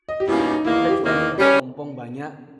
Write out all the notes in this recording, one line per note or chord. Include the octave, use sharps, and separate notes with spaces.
D#5
G4
B2 G3 A#3 C#4 E4
D#4
D#4
E2 D#3 A#3 E4
E4
G4
E2 D#3 A#3
G3 C#4 G4